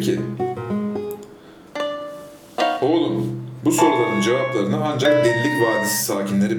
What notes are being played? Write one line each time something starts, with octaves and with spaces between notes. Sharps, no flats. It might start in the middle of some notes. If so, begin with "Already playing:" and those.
G#3
F#4
A#2
G#3
G#4
D4 D5
B3 D4 D#4 C#5 F5
E3 C#5 A5
E4 D5
A#5